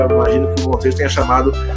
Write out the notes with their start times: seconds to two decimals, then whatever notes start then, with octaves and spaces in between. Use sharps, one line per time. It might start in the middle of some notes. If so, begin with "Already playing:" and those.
Already playing: D4 F#4 E5
0.10 A4
0.29 A4